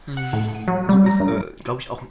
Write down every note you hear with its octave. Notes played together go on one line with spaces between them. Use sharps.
F#5
A2
D#7
F#3
G3
A#5
G2